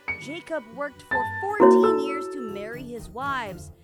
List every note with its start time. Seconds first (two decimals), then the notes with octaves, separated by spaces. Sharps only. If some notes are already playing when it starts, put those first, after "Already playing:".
0.08 C#7
1.11 A5 A6
1.60 A#3 E4 F#4 C#5
1.83 A4 E6